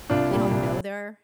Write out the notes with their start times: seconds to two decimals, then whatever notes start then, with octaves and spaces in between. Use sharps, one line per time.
0.10 C2 D4 F4
0.31 A#2 G3
0.52 C2